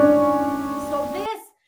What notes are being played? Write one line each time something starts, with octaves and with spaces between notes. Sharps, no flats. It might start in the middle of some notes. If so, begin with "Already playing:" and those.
Already playing: C#4 D4